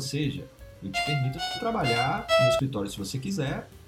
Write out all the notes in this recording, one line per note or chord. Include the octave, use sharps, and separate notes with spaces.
F5
F#5
F5
E5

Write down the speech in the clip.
seja, eu te permito trabalhar no escritório se você quiser